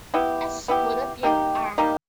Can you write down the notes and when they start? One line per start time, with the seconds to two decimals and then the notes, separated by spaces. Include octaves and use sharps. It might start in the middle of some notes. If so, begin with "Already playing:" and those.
0.14 B3 E4 G4
0.68 B3 E4 G4
1.23 G3 A#3 D#4 G4
1.78 G3 A#3 D#4 G4